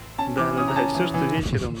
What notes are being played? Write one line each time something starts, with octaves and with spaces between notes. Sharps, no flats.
C#4 A5
E3 D6
C#4 D#6
A#5
C#4 A5
E3
E3